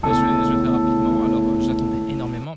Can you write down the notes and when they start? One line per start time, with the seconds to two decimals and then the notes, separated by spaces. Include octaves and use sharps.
0.03 C#2 A2 D3 B3 A4